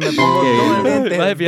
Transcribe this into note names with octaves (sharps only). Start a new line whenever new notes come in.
C3 B5 C6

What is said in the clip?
Me pongo Qué dos bien, lentes, fíjate.